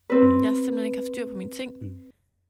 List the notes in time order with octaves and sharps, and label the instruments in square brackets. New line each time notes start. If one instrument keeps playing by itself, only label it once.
[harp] C4 B4